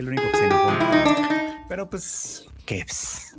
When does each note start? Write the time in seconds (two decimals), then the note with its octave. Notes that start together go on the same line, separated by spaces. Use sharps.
0.17 G#4
0.33 G#4
0.50 G4
0.68 C3 F3 G#3
0.80 E4
0.92 D#4
1.05 D4
1.17 D4
1.30 D#4